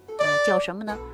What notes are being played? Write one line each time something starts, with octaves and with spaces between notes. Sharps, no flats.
D5